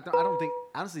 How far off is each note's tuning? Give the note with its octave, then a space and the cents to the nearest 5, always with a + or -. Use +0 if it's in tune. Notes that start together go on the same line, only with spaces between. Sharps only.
B4 +0 A#5 +45